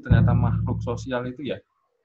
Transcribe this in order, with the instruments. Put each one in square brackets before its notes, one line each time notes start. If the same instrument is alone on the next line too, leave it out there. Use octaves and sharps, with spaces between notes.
[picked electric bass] C#2 A2 E3 F3